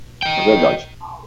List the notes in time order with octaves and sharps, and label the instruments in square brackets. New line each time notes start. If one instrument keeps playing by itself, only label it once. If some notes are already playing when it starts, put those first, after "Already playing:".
[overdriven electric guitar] D#5 G5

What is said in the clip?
É verdade.